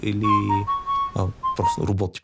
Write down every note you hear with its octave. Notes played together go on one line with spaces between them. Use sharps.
C#6
C6
A#5
C#6
C#6
C6
A#5